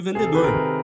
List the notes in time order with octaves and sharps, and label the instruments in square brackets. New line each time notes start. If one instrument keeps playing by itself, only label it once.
[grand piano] C3 G#4
A4
D#3 B4
A#4
C3